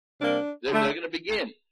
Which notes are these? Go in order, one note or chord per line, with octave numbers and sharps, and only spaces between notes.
C3 G3 A#3 D4
D3 A3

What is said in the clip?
They're, they're going to begin.